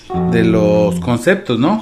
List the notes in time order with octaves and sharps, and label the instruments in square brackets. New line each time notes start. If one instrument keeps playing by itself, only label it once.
[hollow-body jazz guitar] F2 F#4